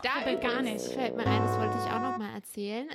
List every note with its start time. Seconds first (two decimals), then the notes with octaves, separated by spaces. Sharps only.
0.21 B1 A#4 E5 F5
1.26 G#2 C4 E4 F#4 A4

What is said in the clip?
Da gar nicht. fällt mir ein, das wollte ich auch noch mal erzählen.